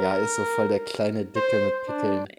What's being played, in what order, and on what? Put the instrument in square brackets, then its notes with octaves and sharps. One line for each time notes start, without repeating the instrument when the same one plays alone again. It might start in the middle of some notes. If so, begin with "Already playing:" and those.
Already playing: [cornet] A#4
C5
D4